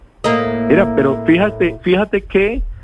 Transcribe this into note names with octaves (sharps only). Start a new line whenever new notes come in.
A2 A#3 D#5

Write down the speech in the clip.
Mira, pero fíjate, fíjate que